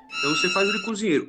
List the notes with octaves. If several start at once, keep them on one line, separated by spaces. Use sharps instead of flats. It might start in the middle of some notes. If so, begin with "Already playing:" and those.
E6 F6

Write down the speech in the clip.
Então você faz o de cozinheiro.